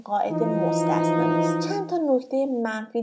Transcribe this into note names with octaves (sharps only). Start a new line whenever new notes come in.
E3 F3 D#4